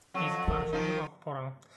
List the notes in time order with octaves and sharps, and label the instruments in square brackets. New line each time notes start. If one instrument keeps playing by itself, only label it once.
[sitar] F2 F#3 [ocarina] C#6
[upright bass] E3 [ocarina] A#4
[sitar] D#3 F3 D#4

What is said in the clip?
И затова решихме малко по-рано